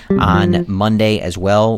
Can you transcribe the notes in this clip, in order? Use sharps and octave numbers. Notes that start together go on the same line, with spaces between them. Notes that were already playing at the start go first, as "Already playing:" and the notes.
G3
C3
E2
F2
F3